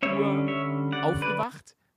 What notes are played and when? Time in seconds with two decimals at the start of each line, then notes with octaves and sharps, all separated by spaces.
0.03 D3 G3 C#4 C#5 E5
0.48 C#5 E5
0.92 D5 F#5
1.22 B4 D5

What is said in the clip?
Uhr aufgewacht,